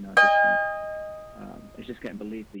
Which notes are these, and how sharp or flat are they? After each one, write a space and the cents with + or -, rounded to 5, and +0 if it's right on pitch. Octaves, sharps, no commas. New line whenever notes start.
D#5 +0 G#5 -45